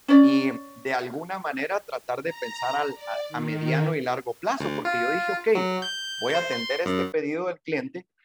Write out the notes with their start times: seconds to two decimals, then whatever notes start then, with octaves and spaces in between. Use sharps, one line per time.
0.08 C#4 D5
2.25 A#5
2.94 D5
3.28 D#3
4.60 D2
4.85 F4
5.55 F#3
5.82 G6
6.35 C5
6.53 C6
6.86 F#2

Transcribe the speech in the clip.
y de alguna manera tratar de pensar al, a, mediano y largo plazo, porque yo dije, ok, voy a atender este pedido del cliente,